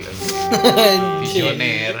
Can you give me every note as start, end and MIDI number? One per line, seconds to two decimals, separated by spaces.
0.20 1.47 67